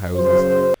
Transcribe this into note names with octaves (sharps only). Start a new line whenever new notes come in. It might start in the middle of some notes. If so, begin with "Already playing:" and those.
F#2 C#3 F#3 C5